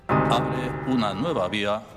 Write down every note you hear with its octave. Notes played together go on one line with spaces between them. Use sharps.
D2 G#2 C3 D#3 D#6